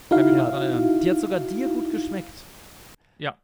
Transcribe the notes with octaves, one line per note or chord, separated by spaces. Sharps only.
D#4 E4 F#4 F5